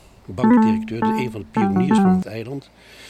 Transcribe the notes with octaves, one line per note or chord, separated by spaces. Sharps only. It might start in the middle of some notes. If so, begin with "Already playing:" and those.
A3
B3
A3
A3
A3
G3
F#3
A3
G3
F#3